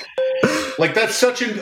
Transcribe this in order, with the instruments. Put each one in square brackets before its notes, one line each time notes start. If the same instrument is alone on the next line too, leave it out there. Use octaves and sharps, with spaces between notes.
[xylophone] C5